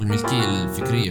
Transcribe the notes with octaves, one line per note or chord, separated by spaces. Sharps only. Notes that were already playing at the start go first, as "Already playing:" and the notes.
A#3 A#4 F#5
C#4 E4 F4 G4
F#4
F#4
C3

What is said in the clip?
الملكية الفكرية